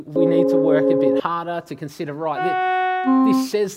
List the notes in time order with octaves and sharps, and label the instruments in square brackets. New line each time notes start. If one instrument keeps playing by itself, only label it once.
[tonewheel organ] C#4 G#4 C5
[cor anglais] F#4
[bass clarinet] C4